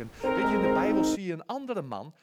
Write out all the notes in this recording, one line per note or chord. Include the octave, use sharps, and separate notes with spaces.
C4 A#4
G#3
C4
D#4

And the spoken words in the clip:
En weet je, in de Bijbel zie je een andere man.